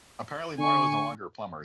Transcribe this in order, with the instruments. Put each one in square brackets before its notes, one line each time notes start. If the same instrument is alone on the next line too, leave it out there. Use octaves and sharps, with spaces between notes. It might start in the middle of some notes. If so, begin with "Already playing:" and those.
[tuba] D3 [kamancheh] G#5 C#6